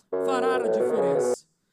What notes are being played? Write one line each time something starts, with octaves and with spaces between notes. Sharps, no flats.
F#2
F#2
B2
A2
B2
D#3
C#3
B2